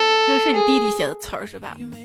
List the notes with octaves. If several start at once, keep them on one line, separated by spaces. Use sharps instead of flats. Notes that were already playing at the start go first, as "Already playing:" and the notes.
Already playing: A4
G#4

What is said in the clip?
这个是你弟弟写的词儿是吧？